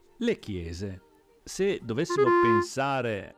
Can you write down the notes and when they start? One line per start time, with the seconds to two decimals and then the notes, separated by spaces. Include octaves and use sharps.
2.10 F4
2.17 G#4
2.25 F4